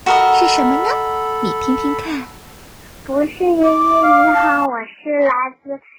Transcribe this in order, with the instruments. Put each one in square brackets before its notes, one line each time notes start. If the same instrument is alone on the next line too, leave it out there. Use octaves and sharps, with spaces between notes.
[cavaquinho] F#4 A#4 D#5 [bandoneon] A4 B5
[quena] D6
[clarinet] F5
[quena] A5